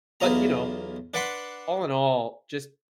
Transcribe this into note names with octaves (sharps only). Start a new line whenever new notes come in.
B1 E2 E4 F4 D#5 A#5
D4 B4 D5 F#5 B5 C6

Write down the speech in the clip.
but, you know, all in all, just